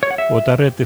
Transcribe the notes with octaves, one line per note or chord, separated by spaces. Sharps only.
C#5
F#5
E5